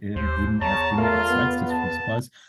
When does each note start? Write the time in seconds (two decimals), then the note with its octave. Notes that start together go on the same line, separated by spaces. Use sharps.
0.16 D#2 C5
0.61 E2 C#5 A5 A#5
0.98 A3 F4 A#4 F5
1.30 B3
1.71 A5